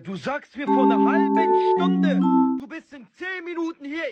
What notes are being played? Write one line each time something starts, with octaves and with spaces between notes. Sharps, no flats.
G#3 C#4 G4 A5
F#4 A4 A5
F#3 C#4
C4 E4 A5